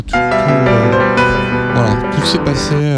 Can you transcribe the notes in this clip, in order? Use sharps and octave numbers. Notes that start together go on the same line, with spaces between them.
B2 F5
G3 E5
B2 E5
G3 D5
B2
C5
G3
B2 B4
G3
B2
G3
B2
G3
E2
D3
G3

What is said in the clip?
tout, voilà, tout s'est passé